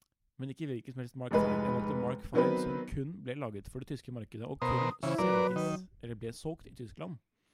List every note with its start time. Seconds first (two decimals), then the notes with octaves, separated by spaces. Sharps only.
1.31 F1 G#2 G#3 B4
2.34 D#3 F#3 B3 C4 B4
4.62 B2 A#4 C5 D#6
5.03 C#3 E3 E4 C5
5.18 F#3 A#4 B4 D5
5.56 D#3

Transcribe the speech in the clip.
Men ikke hvilken som helst Mark 5. Jeg valgte en Mark 5 som kun ble laget for det tyske markedet, og kun selges, eller ble solgt i Tyskland.